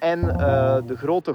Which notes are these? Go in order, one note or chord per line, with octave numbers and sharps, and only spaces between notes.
F2
E2
F3
F2
A#2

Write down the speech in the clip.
en de grote